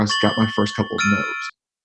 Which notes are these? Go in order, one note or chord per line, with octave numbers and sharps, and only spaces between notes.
C#6 A6 F#7 G7
E6 F6 A6 D7 D#7